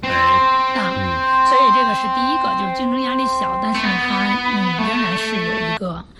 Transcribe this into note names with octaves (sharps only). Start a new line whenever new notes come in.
C4
A3
B3
A3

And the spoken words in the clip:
哎，啊，嗯，所以这个是第一个，就是竞争压力小，但是呢，它嗯仍然是有一个